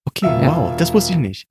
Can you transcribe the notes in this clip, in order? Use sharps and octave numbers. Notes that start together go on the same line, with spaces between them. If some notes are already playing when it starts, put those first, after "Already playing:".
E1 F4 E5 E6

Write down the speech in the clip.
Okay, ja. wow, das wusste ich nicht.